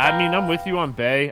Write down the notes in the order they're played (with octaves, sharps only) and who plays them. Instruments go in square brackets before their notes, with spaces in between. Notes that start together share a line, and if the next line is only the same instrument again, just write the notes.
[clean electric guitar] B4 F5 G5 A#5